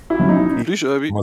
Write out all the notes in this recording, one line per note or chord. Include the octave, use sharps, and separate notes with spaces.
E4
F#3 A3 C#4
D#4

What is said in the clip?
Nummer